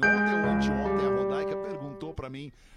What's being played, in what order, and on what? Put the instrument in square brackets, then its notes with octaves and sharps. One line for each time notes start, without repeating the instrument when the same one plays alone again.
[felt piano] G#3 D7 [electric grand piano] G6
[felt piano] C#2
G3